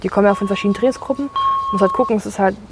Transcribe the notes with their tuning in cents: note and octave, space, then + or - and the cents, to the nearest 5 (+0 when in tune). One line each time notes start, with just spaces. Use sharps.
C#6 -10
C#6 -35